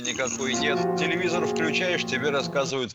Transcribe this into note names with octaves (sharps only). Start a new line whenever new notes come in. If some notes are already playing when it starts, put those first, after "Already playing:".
A#2
A#2
F4
F3
F#4
F3 F4 G4
F3
A#2
A#2 F#4 G#4
A#2
F3
A#2
A#2
F3
E3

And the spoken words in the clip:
никакой нет. Телевизор включаешь, тебе рассказывают